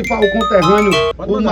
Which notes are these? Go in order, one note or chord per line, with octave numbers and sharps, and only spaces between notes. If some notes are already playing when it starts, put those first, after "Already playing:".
C7 D7
D5
D#6
G#5 C6 D#6 E6
C#7 D7
A#4 E5 C#6 D7 E7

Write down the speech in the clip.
que falam o conterrâneo, Pode o mandar.